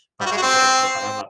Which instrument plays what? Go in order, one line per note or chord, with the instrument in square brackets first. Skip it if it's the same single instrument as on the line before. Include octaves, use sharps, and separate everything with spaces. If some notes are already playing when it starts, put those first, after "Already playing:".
[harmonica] G3
F#4
G#3
F#4
C4